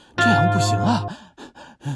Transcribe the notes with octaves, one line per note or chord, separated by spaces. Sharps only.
G#2 F4